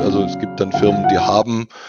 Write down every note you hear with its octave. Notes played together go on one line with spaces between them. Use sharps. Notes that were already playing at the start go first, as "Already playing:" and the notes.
Already playing: E2 C#3 F#3 F5
F2 D3 F#3 F5
F#5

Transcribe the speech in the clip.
Also es gibt dann Firmen, die haben